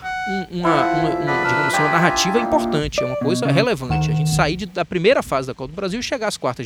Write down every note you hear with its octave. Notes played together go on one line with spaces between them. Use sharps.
F#5
E3 F3 E4 E5 F#5
B3 A4 B4 D5
D4 A#4 E6
D4 F4 G4 D#5 E5 G5 G#5 A#5
A#2
D5
B2
C#3
D2 D#3 F#5 E7